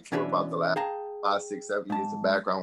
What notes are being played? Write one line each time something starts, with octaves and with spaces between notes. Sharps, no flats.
B2 E3 C#4 D4 B4 E5
G#4 F5 G5 A5 A#5
G#2 A5